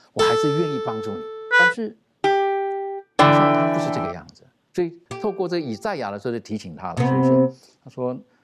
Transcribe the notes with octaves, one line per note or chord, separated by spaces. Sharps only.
A4
B4
G4
D3 E3 D5 E5 G5
G4
C3 B3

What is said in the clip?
我还是愿意帮助你，但是好像他不是这个样子。所以透过这以赛亚的时候就提醒他了，是不是？他说，